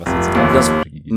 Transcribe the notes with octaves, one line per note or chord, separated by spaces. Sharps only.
F1
D#2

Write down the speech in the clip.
was hättest du ihm dann für das, eine Note gegeben?